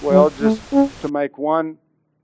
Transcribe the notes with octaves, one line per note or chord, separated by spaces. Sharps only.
F#3
A3
C#4